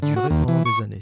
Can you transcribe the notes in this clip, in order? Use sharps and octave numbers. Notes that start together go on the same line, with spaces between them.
D3
F#4
D#2
E3
C#6